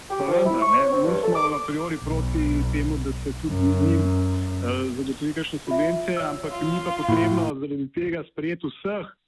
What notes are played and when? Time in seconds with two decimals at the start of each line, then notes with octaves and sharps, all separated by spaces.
0.10 G4
0.28 F3
0.45 E4
0.61 C#6
0.78 C#5
0.92 C4
1.04 G2
1.23 A4
1.35 D6
2.04 B1
3.48 F#2
5.67 F4 E5
6.17 C#5 E6
6.50 F4
7.08 A2